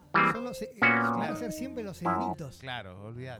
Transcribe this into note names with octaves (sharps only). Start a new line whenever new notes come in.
E3 G3 G#3 A#3 C4
C5
A#2 A#3 B3 C#4 F#4
D#4
F#2 F3 E4